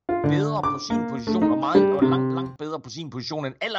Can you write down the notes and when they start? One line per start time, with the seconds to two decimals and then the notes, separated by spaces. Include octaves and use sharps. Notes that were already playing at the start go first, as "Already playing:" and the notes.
0.09 F4
0.24 D3
0.63 D6
0.90 A#3
1.27 A3
1.42 D#4
1.75 G3
2.02 C3